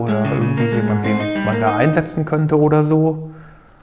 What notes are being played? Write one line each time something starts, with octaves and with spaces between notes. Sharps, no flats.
G#3
C#3
C#3
A#3
G#3
G#2
C4
D#4
G3
A#3
D#4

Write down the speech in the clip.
Oder irgendwie jemand, den man da einsetzen könnte oder so?